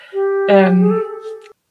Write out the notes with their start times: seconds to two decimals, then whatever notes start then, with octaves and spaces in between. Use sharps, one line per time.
0.14 G4
0.81 G#4
0.91 A4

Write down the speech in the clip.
ähm,